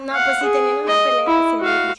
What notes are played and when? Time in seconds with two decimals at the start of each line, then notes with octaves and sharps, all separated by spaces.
0.11 F5 F#5
0.43 G#4
0.87 D#5
1.27 E4
1.60 F#4 F5